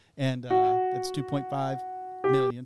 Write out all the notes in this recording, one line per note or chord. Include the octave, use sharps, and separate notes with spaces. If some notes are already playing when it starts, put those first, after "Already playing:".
F#4
G4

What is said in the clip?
and uh, that's two point five million.